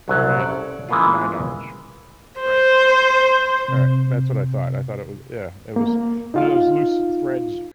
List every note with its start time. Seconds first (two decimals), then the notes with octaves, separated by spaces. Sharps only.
0.08 C2 F#3
0.40 C#4 A4 D5
0.89 E3 G#3 A#3 B3 C#4 F4
2.41 C5
3.68 C3
5.76 A#3
6.34 D#4 F4 F5